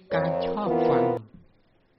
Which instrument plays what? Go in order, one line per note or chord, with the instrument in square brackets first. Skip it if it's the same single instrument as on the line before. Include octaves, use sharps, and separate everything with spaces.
[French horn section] F2 A#4 C#5
F2 E3 B3 C4 F4 A#4